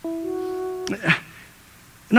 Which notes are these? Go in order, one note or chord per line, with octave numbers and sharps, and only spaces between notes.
E4
F#4